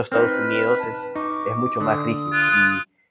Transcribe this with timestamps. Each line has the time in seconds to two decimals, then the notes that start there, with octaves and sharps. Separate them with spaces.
0.12 C4 D#4 B4 F6
0.80 A5
1.16 D#4 C#6 D6
1.80 D3 D#6
2.33 F4 F#6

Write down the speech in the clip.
de Estados Unidos es, es mucho más rígido. Y,